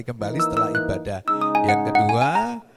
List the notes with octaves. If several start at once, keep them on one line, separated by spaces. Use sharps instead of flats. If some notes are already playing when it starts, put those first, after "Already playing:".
E3 A#3 D#4
E6
E6
F#6
C#3 G#3 D#4 E6
D#6
G#5
F#5
F#5
G#5
G#5
A#5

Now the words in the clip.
kembali setelah ibadah yang kedua.